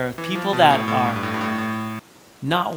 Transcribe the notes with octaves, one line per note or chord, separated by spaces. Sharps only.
E3
F3
B2
A2
A2
G2
G2
A2
G2
A2
A2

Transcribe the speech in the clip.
are people that are not